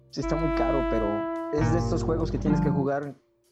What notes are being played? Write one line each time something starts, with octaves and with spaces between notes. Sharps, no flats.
G1 E4
G#1 G2 A#2
G2 D3 F3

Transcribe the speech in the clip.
sí está muy caro, pero es de estos juegos que tienes que jugar